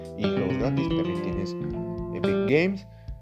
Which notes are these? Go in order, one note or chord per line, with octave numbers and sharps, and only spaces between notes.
G3
C3
C3
C#3
E3
E3
F3
G3